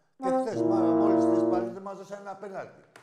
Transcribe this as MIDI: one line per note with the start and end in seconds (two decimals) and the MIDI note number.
0.22 0.41 60
0.54 1.69 46
0.54 1.58 64